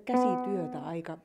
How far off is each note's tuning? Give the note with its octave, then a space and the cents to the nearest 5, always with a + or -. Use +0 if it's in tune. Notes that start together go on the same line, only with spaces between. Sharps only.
B3 +25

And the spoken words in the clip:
käsityötä aika,